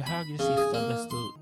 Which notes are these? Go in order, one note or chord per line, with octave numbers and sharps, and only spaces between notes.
B5
C#3
G#4
A#3
C6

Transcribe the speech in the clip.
högre siffra, desto